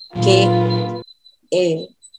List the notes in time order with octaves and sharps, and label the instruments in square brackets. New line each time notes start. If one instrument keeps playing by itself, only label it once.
[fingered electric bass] A#2 F#3 [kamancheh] F4 B4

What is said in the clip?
que eh,